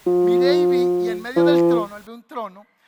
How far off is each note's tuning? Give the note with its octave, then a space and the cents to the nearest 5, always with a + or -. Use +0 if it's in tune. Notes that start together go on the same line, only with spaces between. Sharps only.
F3 +30
F3 -45